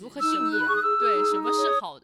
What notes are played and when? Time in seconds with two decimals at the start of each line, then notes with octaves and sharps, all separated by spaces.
0.21 D#4 E6
0.37 D#4
0.52 G#4 F#6
0.61 B5
0.68 G#4 C#6
0.76 D#6
0.82 G#4 E6
0.98 G#4
1.14 D#4
1.29 D#4
1.44 G#4 D#6
1.59 C#5